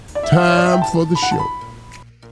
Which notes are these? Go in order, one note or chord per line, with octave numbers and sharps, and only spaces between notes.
D5
E5
F#5
E5
C#5
D5
E5
G5
A5
B5
F#5
A5
B5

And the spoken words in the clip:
Time for the show.